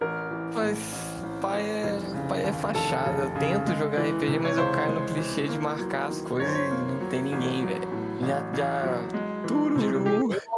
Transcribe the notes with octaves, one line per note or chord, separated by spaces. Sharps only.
A1 A#4
E3
A2
A1
A1
E3
F1
C#3
D#2
F1 A4
F1
C#3
G#3
E3
C3
C#5
C#2 C5
G#3
E3
A#3
F#3
D#3
F#2 C#5
C5
C#5
A#3
F#3
A1
F#3
A2
A1
A1
F#3
G#3
E3
C3
G4